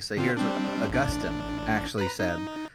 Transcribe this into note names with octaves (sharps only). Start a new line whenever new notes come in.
D3 C4 F4
G3 C4 D4
A1 D4
B4 A#5
D#4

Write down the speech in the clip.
So here's what Augustine actually said